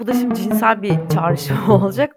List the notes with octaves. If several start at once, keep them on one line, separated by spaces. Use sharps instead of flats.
B3
A#3
A3
E3
D#3
D3
C#3
C3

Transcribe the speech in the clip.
Bu da şimdi cinsel bir çağrışım olacak.